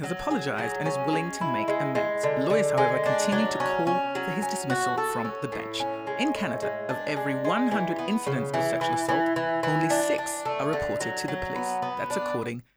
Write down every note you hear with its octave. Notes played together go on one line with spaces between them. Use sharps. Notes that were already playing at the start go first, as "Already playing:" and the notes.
F#3
G#4
F#3
C#4
G#3
E4
G#3
G#3
D3
D3
G#3
D4
F#3
C#4
C#4
F#3
C#4
F#4
A4
C#4
A2
C#4
G#3
A2
G#3
D4
G#3
G#3
E3
B3
C#3
E3
E3
E3
E3
E3
D4
D4
A3
D3
F#3
F#3
B3
B3
D4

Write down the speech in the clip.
has apologized and is willing to make amends. Lawyers, however, continue to call for his dismissal from the bench. In Canada, of every 100 incidents of sexual assault, only six are reported to the police. That's according